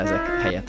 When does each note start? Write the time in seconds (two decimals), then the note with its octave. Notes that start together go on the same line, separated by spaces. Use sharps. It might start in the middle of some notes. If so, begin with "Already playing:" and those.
0.02 D#4
0.13 E4
0.26 F4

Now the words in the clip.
ezek helyett